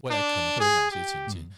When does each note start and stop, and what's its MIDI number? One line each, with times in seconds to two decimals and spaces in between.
0.11 0.58 62
0.60 0.88 68
0.91 1.28 67